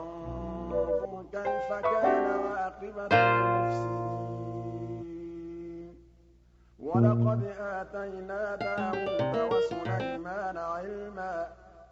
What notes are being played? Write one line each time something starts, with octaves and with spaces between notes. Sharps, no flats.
B1
B4 D5
C5 G5
B4 E5 C#6
C4 D4 F#4 G4
A#2 F4 C5
A#2
F5
G#3
G4
D5
C3
A#3
A#4
F4
A#2
C4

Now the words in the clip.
فَانظُرْ كَيْفَ كَانَ عَاقِبَةُ الْمُفْسِدِينَ وَلَقَدْ آتَيْنَا دَاوُودَ وَسُلَيْمَانَ عِلْمًا ۖ